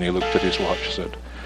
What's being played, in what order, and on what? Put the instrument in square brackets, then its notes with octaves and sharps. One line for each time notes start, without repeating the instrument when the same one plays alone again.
[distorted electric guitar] G3 G#4 [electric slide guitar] A4 [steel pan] F5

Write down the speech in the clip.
He looked at his watch and said,